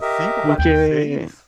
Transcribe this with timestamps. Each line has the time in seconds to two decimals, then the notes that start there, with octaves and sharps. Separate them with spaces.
0.01 G4 A#4 D#5 E5
0.58 D#2 D4 G5